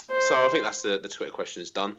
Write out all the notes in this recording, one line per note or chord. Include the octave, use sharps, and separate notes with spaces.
C5